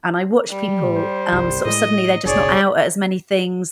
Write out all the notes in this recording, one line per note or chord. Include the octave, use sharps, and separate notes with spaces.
G3
C5
G1 C2
A2 G#3 D#5
F#1 B1 G#4 C#5 D5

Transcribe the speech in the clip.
And I watch people mm. um, sort of suddenly they're just not out at as many things.